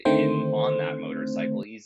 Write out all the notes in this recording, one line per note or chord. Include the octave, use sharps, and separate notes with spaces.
D3 D#3 A3 C4 C5